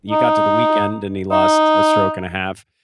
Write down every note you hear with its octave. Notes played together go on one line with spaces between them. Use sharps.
D#4
D#4